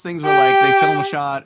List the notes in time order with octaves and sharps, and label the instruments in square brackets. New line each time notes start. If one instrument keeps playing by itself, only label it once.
[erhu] G4 [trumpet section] G5